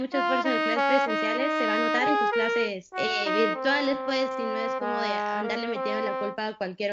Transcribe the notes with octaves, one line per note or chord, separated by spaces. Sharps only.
F4
D#4
C#4
D#4
D#4
G#4
A#4
F#4
D#4
C4
G#3
A#3
C4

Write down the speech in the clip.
mucho esfuerzo en las clases presenciales, se va a notar en tus clases eh, virtuales, pues, si no es como de andarle metiendo la culpa a cualquier